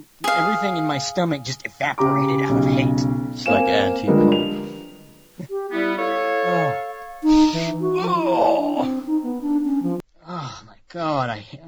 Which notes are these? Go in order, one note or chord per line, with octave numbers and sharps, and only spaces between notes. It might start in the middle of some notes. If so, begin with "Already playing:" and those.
G#4 F5
C#3 G4 A#5 D6
B1 C#3
A#3 C4 F5 G#5 E7
D3 F3 G3 G#3 A#4 B4
F7
G4
G3 B3 E4
A4 C#5 F5
D#4
E3
F#4
F3
E4
D4
C4
D#4
B3
D4
C#4
F3